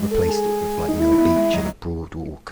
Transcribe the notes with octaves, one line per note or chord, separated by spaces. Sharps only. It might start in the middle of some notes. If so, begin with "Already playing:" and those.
Already playing: G#3
A4
G#4
D#4
E4
A3
B3 E4
G#3 E4
F#3 D#4